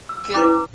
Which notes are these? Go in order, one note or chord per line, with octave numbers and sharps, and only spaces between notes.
E6
C#4 E4 B4 D6